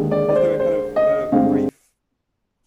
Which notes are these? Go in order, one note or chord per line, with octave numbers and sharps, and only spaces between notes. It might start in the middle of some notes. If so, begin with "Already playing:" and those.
Already playing: D#2 D3 G#3
D5
D5
C5
C5
D#5
G2 D3 G#3 C4 F5